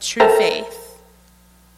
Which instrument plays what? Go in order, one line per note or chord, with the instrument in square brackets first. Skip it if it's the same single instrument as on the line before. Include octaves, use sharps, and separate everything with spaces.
[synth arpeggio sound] A4 A#4 C5 E5 G5 A#5